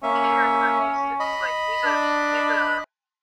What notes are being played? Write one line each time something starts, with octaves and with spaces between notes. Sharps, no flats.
A#3 C#4 E5
D#5 B5
D4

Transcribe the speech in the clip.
cares about Eustace? Like, he's a, he's a,